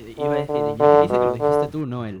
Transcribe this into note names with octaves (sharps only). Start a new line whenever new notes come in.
D3
D3
D3
B2
D3